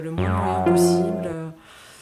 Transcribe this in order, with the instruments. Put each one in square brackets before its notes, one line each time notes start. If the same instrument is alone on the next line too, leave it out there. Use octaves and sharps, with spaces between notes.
[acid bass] F#2
[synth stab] F3 F4